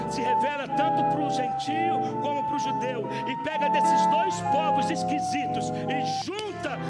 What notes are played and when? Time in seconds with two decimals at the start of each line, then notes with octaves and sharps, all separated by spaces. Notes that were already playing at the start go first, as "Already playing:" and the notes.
Already playing: A#2 G3 A#3 A5
0.70 C3 E3 G#3 B3 D4 G#5
1.16 G5
1.64 A#2 F3 A3 D4 G5
2.11 A5
2.58 C3 E3 G#3
3.04 A#5
3.51 F#3 A3 D4 A5
4.46 F3 G#3 C4 G#5
4.92 F#5
5.39 D#3 G#3 B3
5.86 G5